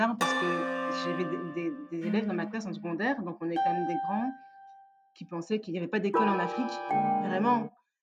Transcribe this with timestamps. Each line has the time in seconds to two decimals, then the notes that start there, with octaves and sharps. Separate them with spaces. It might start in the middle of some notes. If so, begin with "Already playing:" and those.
0.21 F3 C4 D5 D6
2.02 G#3
3.56 G5
6.14 F4 A#4 D5 G5 G#5 B5
6.91 D3 G#3 A#3 G5